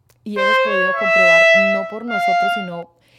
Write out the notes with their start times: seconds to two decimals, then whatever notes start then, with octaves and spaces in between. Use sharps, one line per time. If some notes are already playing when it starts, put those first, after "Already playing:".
0.37 C5
0.66 C#5
0.94 E5
2.10 F5